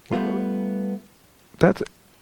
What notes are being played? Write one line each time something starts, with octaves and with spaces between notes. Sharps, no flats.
G3 A3 B3 F4